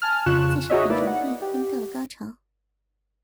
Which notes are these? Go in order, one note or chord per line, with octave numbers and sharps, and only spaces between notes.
G#5 A5 F6
F2 C#3 F4 C#6 F#6 E7
D#4 F#4 G#4 C#5 D#5 E5
A#3 D#4 E4 B4 D5
F#5
G4